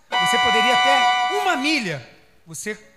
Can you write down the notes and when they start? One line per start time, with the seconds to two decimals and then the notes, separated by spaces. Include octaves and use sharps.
0.11 F#5 B5 D6